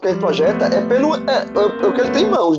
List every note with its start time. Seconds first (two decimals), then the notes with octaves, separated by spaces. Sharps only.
0.09 F3 G3
0.38 C4
0.46 A3 B3
1.55 A#3 C4
1.80 B3 C#4
2.04 A3 B3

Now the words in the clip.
que a gente projeta é pelo é, é, é o que ele tem em mãos